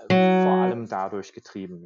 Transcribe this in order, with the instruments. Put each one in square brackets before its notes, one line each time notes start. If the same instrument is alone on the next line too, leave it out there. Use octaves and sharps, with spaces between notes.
[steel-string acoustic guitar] F#3